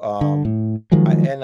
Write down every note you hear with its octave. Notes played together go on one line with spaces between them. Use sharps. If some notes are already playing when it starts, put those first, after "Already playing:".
D3
A2
D#3 F3 F#3 G#3